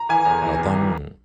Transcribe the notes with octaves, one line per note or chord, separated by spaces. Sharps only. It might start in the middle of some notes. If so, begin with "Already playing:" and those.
Already playing: A#5
E3 G#5
E2 A#5
E3
G#1
E3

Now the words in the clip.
เราต้อง